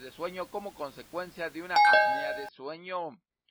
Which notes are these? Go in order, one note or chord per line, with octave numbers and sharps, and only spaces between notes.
G#5
G6
D#5